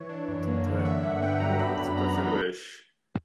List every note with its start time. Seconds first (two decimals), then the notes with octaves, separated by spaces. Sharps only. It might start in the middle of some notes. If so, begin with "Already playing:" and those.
Already playing: E3 C#5
0.09 D4
0.28 F#2
0.47 A#3
0.66 D3
0.79 F#5
0.84 D4 E5
1.03 G2 F#5
1.22 B3 G5
1.40 F#3 A#5
1.59 D4 B5
1.78 F#2
1.97 B3 A#5
2.16 E3